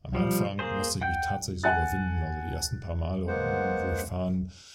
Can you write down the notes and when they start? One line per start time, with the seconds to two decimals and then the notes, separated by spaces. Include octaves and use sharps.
0.15 F3 G3
0.59 A#3 G#4 C5
1.01 F#5 G5 G6
1.64 F#5 G#5 A5 F#6 A6
3.27 G#3 A#3 B3 C5 F#5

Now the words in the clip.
Am ja. Anfang musste ich mich tatsächlich so überwinden. Also die ersten paar Male, wo ich fahren,